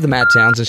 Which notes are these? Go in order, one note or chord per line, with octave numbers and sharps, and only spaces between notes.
F6